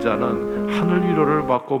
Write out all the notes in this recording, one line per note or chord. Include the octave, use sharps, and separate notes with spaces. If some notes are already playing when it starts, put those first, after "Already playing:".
Already playing: C#4 F4
G#3
G#3
G#3
G4
G4
C4